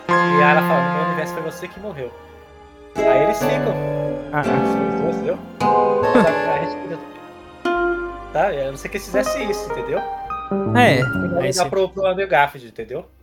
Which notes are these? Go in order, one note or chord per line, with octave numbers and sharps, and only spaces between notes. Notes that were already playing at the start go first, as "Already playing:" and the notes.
F3 C6 G#6
E3 G#3 E4 G#4 D#5
D3 B3 C#5 D5 A5
F3 G3 A3 B3 C#4
G#3 B3 G4 C5
A4 C#5 D#5 A5
D4 G#5
F4
C4
D#5
G#4
A#4
G5
D#6
G3
A2
C#3
F6
F#2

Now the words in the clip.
E aí ela fala, no meu universo foi você que morreu. Aí eles ficam. Ah, os, os dois, entendeu? A, a gente. Tá? Eu não sei que eles fizessem isso, entendeu? É. Finalizar pro, pro Andrew Garfield, entendeu?